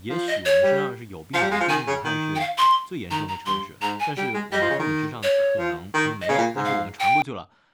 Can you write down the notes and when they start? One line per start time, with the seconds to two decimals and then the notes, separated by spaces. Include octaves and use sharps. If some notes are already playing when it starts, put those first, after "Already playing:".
0.10 F3
0.28 D#5
0.45 C#5
0.63 G3
1.34 F3 F5
1.42 G3
1.51 G#3 F5
1.60 F3
1.69 D#3 G#5
1.87 C#3
2.05 D#3
2.36 G5
2.40 F5
2.58 C6
3.11 D#3 A#5
3.29 A#5
3.46 G2 C6
3.82 G#2 A#5
4.00 G#5
4.17 G3 G5
4.34 G#3
4.52 G3 D#5
4.62 F3
4.70 C#3
4.79 D#3
5.23 C#5
5.58 F3
5.94 D#3
6.22 D#5
6.29 C#3 F5
6.38 A#2
6.56 G#2
6.65 F5
7.00 G5